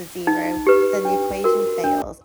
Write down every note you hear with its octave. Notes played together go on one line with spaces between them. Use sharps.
D#4
G4 B4
D4
F#4 A#4
D4